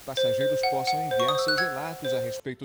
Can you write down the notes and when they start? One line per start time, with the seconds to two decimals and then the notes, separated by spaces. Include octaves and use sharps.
0.17 C5
0.41 C5
0.63 F#5
0.87 F#5
1.11 C5
1.20 C#6
1.28 D#6
1.35 C5 E6
1.48 F#6
1.58 F#5 E6 G#6
1.82 F#5
2.05 C5